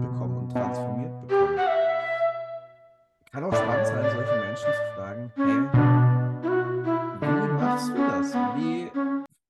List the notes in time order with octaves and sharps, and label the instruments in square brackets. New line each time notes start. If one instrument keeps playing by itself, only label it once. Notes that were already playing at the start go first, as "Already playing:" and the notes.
Already playing: [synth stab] B2
B2
[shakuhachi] G4
F#5
E5
[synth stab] A2 [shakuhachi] D5
[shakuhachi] D5
C#5
D5
D5
D5
C#4
[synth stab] B2 [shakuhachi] D4
[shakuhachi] E4
F#4
E4
[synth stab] D3 [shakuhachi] D4
[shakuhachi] B3
C#4
B3
C#4